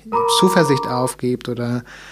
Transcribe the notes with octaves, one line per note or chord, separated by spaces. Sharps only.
A#4 A#5 B5 D6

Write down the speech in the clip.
Zuversicht aufgibt oder